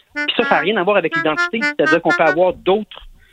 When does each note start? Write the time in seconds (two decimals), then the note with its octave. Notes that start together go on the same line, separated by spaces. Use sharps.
0.16 D4
0.40 C#4
1.13 E4
1.37 F4
1.61 D4
1.86 D#4
2.10 F4
2.26 F#4